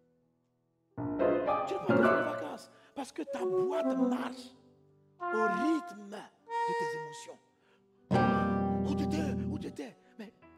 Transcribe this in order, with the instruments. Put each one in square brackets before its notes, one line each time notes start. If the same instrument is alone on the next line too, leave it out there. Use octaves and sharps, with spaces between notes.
[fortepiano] A#1
F4 G#4 B4 C5 D#5 E5
D5 G5 G#5 D6 D#6
A#2 F#3 C#4 C5 F6
C#5 E5 C6 D6 E6 F#6
[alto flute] C#5
F#4
F#4
E5
C4
B3
[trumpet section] F4
[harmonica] A#4
[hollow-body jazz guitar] B1 F2 A#2 G3 G4